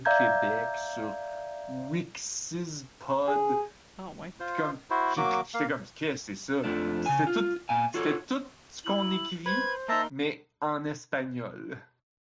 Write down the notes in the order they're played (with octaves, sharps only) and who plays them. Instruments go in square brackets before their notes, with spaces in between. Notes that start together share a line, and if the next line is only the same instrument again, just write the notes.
[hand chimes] D5 E5 F5 A#5 G6 G#6
[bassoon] G#4
[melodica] F4 C5
E4 F#4 C5
F#3 A#3 F#4 D6
A#3 F5
[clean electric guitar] F2 F3 A3 D4
C#3 G#5
F4
A#2 F5 G#5
F4 F#4 A4 C#5
[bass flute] E4 [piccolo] F#7
[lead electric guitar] B4 [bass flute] C5 [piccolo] G#6
[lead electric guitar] A#3 D#4 [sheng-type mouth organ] E5 A5 A#5 [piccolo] C6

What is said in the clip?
Québec sur Wixizpod Ah ouais. puis comme j'étais comme qu'est-ce que c'est ça Puis c'était tout c'était tout ce qu'on écrit mais en espagnol